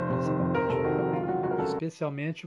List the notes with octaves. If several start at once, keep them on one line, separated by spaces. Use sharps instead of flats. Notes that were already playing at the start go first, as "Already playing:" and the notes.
Already playing: F1 C5
C3
D#3
F2
F1 A#4
C3 A4
D#3 F#4
F2 F#4
C#2 F4
F4
F#3 F#4
C#2 F#4
A#4
C#3 A4